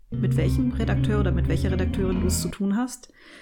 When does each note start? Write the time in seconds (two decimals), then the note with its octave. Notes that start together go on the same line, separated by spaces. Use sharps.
0.12 C3 A#3
0.35 C#2
0.47 C4
0.58 C#2
0.80 C3 C#4
0.88 C4
0.96 C#4
1.02 C#2
1.25 C3
1.48 E2 C#4
1.70 E2 A#3
1.81 C4
1.93 E1
2.05 A#3
2.15 E2 G#3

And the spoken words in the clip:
mit welchem Redakteur oder mit welcher Redakteurin du es zu tun hast.